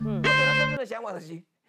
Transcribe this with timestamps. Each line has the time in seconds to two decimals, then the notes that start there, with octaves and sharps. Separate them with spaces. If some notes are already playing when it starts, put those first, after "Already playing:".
Already playing: D3 A3
0.24 C5